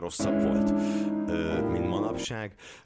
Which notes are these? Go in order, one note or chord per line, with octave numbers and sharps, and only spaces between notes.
G#2 E3 G#3 C#4 D4 E4
D#4
A2 F3 A#3 D4 E4 G4
E4
D#4
C4